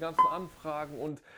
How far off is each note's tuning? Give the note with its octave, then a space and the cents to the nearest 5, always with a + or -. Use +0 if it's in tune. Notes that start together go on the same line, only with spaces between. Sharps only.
C6 -45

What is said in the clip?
ganzen Anfragen und